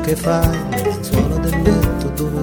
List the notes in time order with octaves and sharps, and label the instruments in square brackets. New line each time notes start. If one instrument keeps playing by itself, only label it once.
[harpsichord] D5
D#5
B3
G#4
A1
C#4
G#3
B4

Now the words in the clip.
che fai,